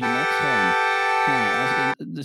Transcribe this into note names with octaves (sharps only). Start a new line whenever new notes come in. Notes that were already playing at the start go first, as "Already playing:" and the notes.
G4 A4 B4 F#5 G5 A5